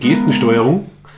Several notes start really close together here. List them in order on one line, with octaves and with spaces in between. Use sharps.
G#3 B3 A#4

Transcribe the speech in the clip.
Gestensteuerung,